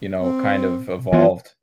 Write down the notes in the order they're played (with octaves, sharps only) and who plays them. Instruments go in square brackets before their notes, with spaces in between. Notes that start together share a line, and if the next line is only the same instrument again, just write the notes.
[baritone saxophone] C4
[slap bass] E3 B3 [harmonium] F3 F4